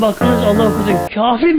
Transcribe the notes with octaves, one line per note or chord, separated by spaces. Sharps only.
F2
D3
F3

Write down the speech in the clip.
bakınız Allah okusun kafir